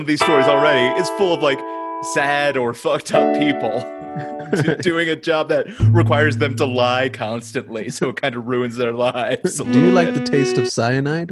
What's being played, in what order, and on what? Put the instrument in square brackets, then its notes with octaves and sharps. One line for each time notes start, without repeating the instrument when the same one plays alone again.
[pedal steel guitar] E4 G4 A4 E5 D6
[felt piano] A3 D4 F#4 E5
[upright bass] A2 A#3
[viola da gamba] B3
F#4